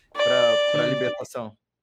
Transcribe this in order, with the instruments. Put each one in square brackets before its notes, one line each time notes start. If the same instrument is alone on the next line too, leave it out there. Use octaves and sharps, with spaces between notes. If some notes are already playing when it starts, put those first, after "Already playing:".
[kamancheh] D5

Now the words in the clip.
para a libertação.